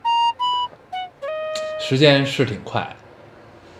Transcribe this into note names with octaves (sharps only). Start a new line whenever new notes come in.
A#5
B5
F#5
C#5
D#5
C#5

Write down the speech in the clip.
时间是挺快，